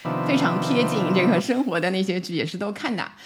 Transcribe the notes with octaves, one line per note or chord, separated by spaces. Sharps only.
C3 D#3 F3 B3 D4 E5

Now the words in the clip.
非常贴近这个生活的那些剧也是都看的。